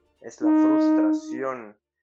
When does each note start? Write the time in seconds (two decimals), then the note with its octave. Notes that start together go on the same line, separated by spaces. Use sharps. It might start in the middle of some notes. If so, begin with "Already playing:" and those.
0.41 D#4